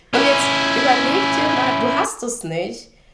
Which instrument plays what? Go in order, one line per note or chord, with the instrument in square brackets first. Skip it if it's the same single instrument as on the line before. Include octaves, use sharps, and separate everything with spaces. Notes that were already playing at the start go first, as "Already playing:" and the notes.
[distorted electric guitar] C#4 E4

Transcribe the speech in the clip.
Und jetzt überleg dir mal, du hast es nicht,